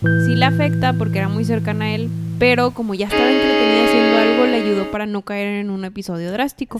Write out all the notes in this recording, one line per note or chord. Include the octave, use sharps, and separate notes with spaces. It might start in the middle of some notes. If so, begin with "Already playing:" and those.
A2 E3 G6
C#4 D#4 G#4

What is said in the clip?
sí la afecta porque era muy cercana a él, pero como ya estaba entretenida haciendo algo, le ayudó para no caer en un episodio drástico.